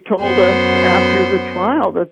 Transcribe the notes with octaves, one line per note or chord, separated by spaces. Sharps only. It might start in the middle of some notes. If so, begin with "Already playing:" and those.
F#2 B3 C5